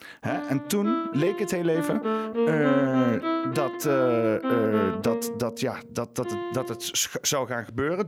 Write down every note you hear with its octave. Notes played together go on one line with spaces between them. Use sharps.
D4
E4
F4
D4
A3
A#3
C4
C4
E4
F4
E4
C4
A3
A#3
F4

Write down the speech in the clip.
Hè? En toen leek het heel even eh, dat, eh, eh, dat, dat, ja, dat, dat, het, dat het zou gaan gebeuren.